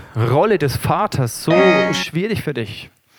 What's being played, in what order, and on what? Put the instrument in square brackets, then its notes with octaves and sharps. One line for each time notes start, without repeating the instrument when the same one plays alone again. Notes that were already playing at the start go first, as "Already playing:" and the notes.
[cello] F#3 C#4 [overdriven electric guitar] D#5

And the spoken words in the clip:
Rolle des Vaters so schwierig für dich.